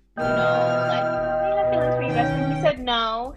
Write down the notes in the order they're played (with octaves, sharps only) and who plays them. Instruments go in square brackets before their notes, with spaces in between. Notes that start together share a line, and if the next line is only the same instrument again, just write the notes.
[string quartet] B2 E3 F6 [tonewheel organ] D#5 G5
[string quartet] B2 B3
[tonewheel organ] D#3 [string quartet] C#4 G5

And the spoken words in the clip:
you know, like, you know, you have feelings for your best friend. He said no.